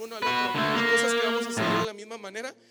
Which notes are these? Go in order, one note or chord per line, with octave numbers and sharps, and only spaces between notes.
F#4 B4
D3 A3
A#3
A2 F3